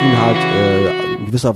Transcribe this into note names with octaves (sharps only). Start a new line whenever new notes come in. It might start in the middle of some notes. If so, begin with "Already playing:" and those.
Already playing: C#3 E3 F#4
F#4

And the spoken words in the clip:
Inhalt äh, in gewisser